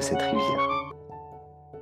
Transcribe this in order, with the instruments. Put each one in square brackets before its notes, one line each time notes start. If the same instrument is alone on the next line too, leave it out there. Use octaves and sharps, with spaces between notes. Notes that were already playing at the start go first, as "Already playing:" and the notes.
Already playing: [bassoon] C#3
[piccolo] F#5
C6
C#6
D6